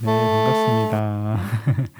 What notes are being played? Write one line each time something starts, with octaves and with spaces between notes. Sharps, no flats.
A3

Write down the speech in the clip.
네, 반갑습니다.